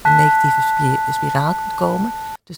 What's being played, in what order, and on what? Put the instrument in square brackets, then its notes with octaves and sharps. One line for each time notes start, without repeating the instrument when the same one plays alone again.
[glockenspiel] A5 F#6 B6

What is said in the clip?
negatieve spiraal kunt komen. Dus